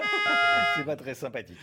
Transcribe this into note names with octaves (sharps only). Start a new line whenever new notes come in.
G#4
F5